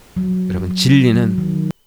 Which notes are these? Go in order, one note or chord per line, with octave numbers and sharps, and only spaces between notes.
F#3
F#3
D#3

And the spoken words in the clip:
여러분 진리는